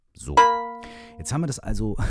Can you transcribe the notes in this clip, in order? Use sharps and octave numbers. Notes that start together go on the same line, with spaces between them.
A#3 B5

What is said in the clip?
So. Jetzt haben wir das also